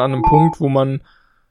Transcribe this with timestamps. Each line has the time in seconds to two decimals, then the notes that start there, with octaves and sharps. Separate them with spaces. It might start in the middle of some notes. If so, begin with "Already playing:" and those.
Already playing: C5 G#5
0.18 E4
0.24 A5
0.34 G#5